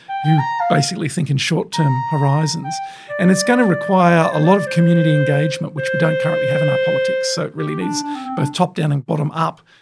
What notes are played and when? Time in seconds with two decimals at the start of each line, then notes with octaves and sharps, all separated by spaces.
0.09 G5
0.24 G5
0.39 A#5
0.61 F5
1.74 A#5
2.64 G5
3.09 D5
3.32 D5
3.98 F5
4.20 D5
4.32 C5
4.44 D5
4.67 C5
5.78 C5
7.58 G4
7.81 D4
8.03 D4
8.15 C4
8.25 C4
8.38 D4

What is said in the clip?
who basically think in short term horizons. And it's going to require a lot of community engagement, which we don't currently have in our politics. So it really needs both top down and bottom up